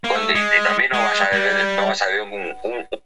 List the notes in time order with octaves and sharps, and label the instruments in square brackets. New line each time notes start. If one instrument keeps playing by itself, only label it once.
[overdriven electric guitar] A#3
A3
G#3
G#3
G3